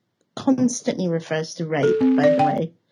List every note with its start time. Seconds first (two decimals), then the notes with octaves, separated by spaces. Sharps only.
1.83 A4
2.01 C4
2.24 D5
2.39 G5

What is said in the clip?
constantly refers to rape. By the way.